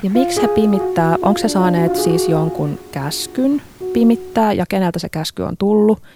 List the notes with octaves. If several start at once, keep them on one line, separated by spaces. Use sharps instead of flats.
F4
G#4
F#4
F#4
F4
D4
F4
D4
F#4
F4
G#4
F#4
F#4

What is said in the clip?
Ja miksi he pimittää? Onko se saaneet siis jonkun käskyn pimittää ja keneltä se käsky on tullut?